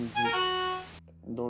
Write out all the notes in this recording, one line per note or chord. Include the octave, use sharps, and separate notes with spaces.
G#5
A#4
F#4